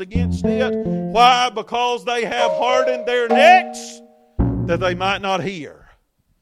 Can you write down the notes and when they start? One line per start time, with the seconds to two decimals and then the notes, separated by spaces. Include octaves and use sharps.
0.15 F2
0.44 A3
0.85 F3
2.39 C#5 D#5 A#5
2.69 C#5 D#5
3.29 A#3 A#4 D#5 F#5 G5
4.39 B1 A#2 F#3 C#4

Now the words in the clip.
against it why? Because they have hardened their necks that they might not hear